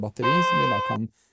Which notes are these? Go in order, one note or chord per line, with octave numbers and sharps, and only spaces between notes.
C5